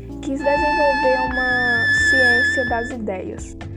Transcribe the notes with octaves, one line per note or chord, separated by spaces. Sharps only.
A5
A6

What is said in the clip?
quis desenvolver uma ciência das ideias.